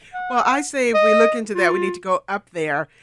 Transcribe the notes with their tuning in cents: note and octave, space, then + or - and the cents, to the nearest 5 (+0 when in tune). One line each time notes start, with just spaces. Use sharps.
F#5 -20
D#5 -5
F4 +20